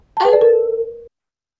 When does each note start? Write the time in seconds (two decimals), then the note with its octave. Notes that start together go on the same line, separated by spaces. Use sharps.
0.17 A5
0.25 B4
0.33 D5
0.41 A#4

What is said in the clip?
Ähm,